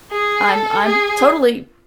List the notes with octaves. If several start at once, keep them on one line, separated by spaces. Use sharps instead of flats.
G#4
A4
G#4